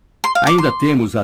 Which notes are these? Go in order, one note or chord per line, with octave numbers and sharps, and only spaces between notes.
C6
F5
D6
C6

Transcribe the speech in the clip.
Ainda temos a